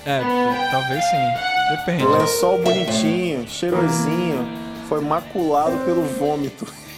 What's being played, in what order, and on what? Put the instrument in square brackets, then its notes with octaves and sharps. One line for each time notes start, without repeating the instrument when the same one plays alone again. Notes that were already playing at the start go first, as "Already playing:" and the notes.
[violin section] B3
G5
F5
F#5
[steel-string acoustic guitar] G#2
A#4
E5
A2
[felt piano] E3 A#3
C4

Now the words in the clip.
É, é, talvez sim. Depende. O lençol bonitinho, cheirosinho, foi maculado pelo vômito.